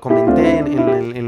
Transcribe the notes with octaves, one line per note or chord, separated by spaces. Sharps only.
E4 G4
D2 D3 A3 C4 D4 F4
F4
E4
D4
E4
G4